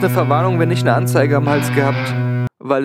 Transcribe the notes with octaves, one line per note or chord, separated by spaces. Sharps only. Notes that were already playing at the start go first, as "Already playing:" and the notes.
Already playing: B2
B2 D4
C4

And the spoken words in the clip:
eine Verwarnung, wenn nicht eine Anzeige am Hals gehabt, weil